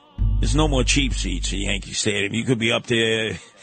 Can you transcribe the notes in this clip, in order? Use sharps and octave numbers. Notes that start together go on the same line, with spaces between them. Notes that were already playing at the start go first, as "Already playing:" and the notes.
G1 A2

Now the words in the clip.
There's no more cheap seats at Yankee Stadium. You could be up there